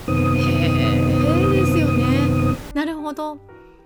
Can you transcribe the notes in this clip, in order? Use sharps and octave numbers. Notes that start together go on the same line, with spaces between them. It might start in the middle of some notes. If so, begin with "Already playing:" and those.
F#2 C3 D#3 B3 C4 D#6